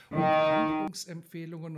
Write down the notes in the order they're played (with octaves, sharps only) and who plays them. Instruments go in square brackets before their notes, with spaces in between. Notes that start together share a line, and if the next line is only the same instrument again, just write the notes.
[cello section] D#3